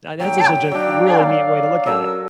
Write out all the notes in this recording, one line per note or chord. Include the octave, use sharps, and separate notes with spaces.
G#2 D3 F#3 A#3 G5
F#3 D4 D5 F5
F#3 C#4 A4 A#4 E6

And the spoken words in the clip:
That's Yeah. such a really Yeah. neat way to look at it.